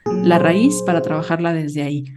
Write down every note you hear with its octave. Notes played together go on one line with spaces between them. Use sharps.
A#2 F#3 G#4
C5
F#4